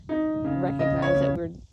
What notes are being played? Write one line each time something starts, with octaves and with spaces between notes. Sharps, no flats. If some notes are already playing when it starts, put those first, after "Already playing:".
D#4
C#3
C#3 D#5
C#5
C#3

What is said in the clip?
recognize that we're